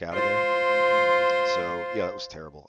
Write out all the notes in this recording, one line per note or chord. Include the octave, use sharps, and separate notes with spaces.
F4 C5